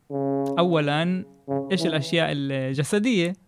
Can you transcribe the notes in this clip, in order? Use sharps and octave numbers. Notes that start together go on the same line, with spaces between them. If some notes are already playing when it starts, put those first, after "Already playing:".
C#3
C#3
E3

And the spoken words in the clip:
اولا إيش الأشياء الجسدية